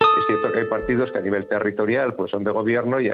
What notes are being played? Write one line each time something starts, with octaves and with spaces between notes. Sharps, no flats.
A4 D#6